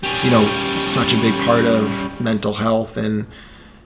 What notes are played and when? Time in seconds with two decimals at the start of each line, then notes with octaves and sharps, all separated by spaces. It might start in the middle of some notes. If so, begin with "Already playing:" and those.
0.03 G3 C#4